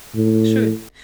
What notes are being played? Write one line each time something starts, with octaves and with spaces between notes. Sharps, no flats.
A2